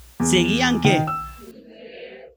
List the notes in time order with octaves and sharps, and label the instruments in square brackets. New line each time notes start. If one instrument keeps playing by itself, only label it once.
[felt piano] E2
D#3
E6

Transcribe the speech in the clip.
seguían qué?